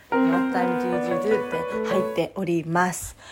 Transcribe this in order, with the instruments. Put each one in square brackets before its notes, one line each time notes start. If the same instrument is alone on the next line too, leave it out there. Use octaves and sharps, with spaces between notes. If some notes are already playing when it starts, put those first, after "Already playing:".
[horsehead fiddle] C4 [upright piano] A#4
[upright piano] C5
[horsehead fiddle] B3
[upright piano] D5
C#5
B4
B4
[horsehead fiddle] A3 [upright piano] B4
[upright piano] C#5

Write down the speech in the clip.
What time did you do? って入っております。